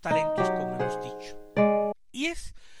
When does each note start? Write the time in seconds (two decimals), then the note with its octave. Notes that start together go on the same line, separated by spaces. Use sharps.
0.11 D#4
0.38 F#3 G4
0.79 G#4 C5 F#5
1.57 G#3 D5